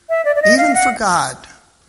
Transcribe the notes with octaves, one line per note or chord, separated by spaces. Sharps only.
E5
D5
D5
D#5
F5
F#5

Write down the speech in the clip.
even for God,